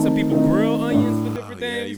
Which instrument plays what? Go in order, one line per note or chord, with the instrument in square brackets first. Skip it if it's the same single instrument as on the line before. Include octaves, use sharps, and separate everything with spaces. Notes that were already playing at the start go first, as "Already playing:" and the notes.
Already playing: [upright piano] D#3 A3 C4 D#4 A5
D#3 A3 C4 D#4
A2 A3 D4